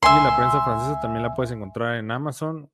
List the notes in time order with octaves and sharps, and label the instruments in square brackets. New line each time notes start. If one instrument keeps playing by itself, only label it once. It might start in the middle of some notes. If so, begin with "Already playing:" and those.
[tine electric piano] C#2 G#5 E6 [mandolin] E5 C6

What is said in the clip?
Y la prensa francesa también la puedes encontrar en Amazon.